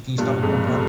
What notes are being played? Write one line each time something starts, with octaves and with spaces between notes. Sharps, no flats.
G2 A#2
F2 G#2
A#2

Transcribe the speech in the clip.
quem estava comprado